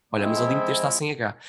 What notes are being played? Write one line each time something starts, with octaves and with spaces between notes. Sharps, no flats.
F3 G#3 C4 E4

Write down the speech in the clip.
Olha, mas ali meteste A sem H.